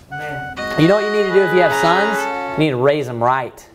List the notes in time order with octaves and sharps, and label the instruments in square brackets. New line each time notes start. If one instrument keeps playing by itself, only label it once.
[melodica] F#5
[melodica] F#4 [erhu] D#5
[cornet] G#4 [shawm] B4
[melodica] C#4 [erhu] A#5
[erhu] A4